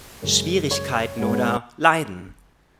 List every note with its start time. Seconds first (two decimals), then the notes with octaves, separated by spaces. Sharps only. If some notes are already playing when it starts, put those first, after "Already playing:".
0.22 F#2 C#3 G#3
0.71 C#5
1.19 G#2 G#3 B3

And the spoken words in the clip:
Schwierigkeiten oder Leiden,